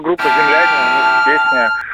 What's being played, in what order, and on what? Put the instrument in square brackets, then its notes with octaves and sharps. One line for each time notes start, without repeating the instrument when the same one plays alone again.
[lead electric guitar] E4 G4 [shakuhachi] A5 [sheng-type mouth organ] F6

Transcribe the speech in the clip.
группа «Земляне», у них песня